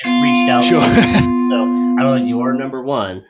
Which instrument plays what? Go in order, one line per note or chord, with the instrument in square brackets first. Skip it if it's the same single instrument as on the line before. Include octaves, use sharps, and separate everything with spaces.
[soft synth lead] B3 [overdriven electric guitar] F4